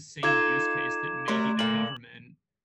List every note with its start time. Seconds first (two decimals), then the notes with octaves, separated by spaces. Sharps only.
0.23 D#4 F4 A4 D6 G#6 E7
1.28 F#3 G3 A3 A#4 C6
1.59 A#2 D3 F#7